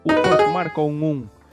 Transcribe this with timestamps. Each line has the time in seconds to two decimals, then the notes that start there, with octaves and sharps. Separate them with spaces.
0.09 D#4
0.17 B4
0.24 F#4
0.32 D#5
0.39 G#4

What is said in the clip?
O Porto marca um 1,